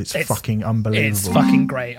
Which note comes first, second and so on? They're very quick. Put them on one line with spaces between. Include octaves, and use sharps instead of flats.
A#3 G3 C4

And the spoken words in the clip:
It's, it's, fucking unbelievable. It's fucking great.